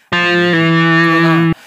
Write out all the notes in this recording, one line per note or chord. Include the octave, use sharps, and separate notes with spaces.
F3
E3